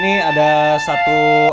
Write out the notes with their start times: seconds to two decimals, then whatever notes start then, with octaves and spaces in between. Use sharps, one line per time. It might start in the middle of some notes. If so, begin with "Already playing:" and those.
Already playing: A5
0.91 F5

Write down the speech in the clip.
ini ada satu